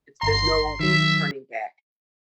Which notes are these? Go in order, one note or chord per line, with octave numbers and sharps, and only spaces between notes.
G1 A#5 C6
D#3 F#3 E5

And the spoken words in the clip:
It's, there's no turning back.